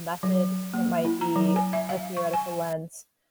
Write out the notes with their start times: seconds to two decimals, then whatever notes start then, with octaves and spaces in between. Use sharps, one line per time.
0.23 F#3
0.74 A#3
1.05 E4
1.21 A#5
1.36 F#3
1.56 G#5
1.73 E5
1.89 F5
2.17 C#6
2.33 G#5